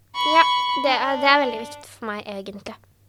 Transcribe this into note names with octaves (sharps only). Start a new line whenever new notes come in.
B5 C#6
D4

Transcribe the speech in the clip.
Ja, det er, det er veldig viktig for meg, egentlig.